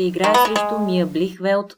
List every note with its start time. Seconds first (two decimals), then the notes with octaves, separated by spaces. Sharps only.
0.24 D#3
0.34 B3
0.45 G#3
0.56 G#3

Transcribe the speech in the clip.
играе срещу Мия Блихвелт